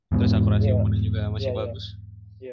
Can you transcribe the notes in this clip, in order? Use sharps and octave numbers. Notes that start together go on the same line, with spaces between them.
E2 G#2 B2